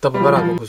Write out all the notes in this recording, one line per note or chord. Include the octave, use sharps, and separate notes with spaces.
G3
F3
F3